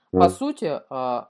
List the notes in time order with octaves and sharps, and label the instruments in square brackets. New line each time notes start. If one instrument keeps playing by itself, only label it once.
[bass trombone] F#2